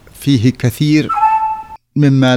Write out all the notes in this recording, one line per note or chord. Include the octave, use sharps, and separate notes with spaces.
E6
G#5
A5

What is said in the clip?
فيه كثير مما